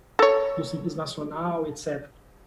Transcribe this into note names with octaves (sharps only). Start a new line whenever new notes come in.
A4 C#5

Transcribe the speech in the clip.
do Simples Nacional, etc.